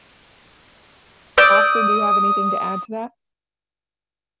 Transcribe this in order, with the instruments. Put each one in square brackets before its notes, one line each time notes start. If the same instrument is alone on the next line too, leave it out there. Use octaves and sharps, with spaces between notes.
[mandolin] D5 E6 G6 [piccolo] D#6